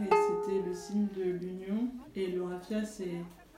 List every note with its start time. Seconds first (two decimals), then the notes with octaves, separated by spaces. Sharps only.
0.11 G#4 A5